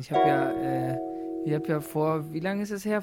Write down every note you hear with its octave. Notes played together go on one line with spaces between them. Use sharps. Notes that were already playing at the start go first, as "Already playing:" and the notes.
E4 F#4 A#4 C#5 E5 F#5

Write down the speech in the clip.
Ich habe ja, äh, ich habe ja vor, wie lange ist es her?